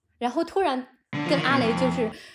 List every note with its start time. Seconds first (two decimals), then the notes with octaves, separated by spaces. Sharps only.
1.14 D3
1.26 F3
1.37 D#3
1.49 B2
1.60 F2